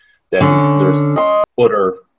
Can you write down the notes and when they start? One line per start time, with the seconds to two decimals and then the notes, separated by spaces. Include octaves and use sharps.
0.41 D3 C#4
1.16 D#5 C6